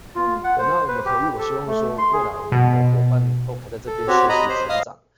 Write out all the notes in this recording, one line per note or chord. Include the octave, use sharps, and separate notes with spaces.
F4
F#5
C5
B4
G4
A4
A3
C6
G#4
B2
A4
C4 F#4 G4 C#5
D#5 A#5 B5
C5
D#5 F5 D#6